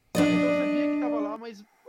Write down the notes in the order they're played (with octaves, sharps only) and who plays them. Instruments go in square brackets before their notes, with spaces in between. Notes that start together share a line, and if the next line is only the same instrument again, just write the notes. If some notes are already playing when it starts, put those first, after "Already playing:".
[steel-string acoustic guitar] D4 D5 D#5